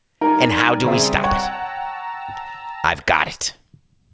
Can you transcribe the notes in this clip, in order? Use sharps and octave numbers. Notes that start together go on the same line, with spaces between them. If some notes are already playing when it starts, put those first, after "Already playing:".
G3 D#4 A#4 D5 G#5
C#3 C4 E5 D#6
C#5 F#5 G5 A5 A#5 E6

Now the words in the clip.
And how do we stop it? I've got it.